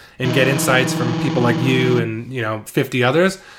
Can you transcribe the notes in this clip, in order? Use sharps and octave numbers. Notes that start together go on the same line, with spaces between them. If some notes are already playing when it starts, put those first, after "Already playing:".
E3 D#4